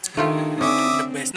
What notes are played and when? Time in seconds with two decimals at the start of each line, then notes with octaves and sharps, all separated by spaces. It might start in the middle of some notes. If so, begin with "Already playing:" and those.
0.17 D#3 A3 D4 D#4 F4 G4
0.61 D3 C4 C#4 E5 D6 D#6